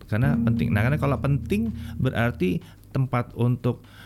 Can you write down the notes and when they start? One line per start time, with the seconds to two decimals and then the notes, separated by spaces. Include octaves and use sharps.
0.22 E2 A#2 G#3 A#3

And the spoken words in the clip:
Karena penting. Nah karena kalau penting berarti tempat untuk